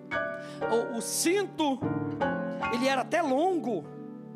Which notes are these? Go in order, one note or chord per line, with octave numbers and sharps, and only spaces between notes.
D5 E5 D6 F#6 G#6 C#7
A#4 C#5 D5 G5
A1 D3 A#4
F3 C4 C#5 G#5 F#6
G5 A5 C#6 F6 C7 D#7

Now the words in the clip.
O, o cinto, ele era até longo,